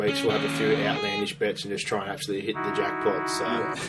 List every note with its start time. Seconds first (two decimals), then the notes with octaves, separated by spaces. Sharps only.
0.08 C#4
0.29 D#2 C#4
0.96 G#4
2.54 D#4 E4 F#4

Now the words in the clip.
weeks, we'll have a few outlandish bets and just try and actually hit the jackpot. So